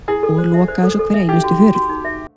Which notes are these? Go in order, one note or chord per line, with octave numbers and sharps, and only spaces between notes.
E4 G#4
A4
C5
E5
C5
A4
A4
E5
D#4 G4
F#4
F#4
F#4
D#4
E5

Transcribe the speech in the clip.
og lokaði svo hver einustu hurð.